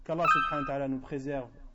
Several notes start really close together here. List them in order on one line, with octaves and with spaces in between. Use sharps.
E6 D#6 G6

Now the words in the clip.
Qu'Allah subhanahu wa ta'ala nous préserve